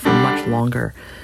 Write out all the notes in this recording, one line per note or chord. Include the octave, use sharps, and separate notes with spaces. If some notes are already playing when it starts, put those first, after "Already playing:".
D3 G3 D4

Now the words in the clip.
for much longer